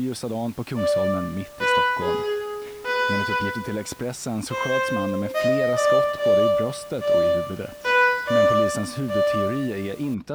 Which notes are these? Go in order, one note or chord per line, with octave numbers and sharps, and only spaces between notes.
D5
B4
G#4
B4
C5
D#5
D5
D5
D5
B4
D5
D5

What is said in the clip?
ljusa dagen på Kungsholmen mitt i Stockholm. Enligt uppgifter till Expressen så sköts mannen med flera skott både i bröstet och i huvudet. Men polisens huvudteori är inte